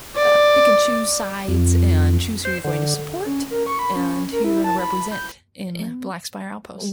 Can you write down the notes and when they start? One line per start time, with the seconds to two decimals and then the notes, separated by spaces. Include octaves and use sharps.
0.16 D5
1.48 F2
2.45 C5
2.64 D3
3.25 C#4
3.51 A#4
3.67 C#6
3.79 B5
3.96 C#4
4.32 A#4
4.44 E4
4.64 A5
4.78 B5
5.12 G6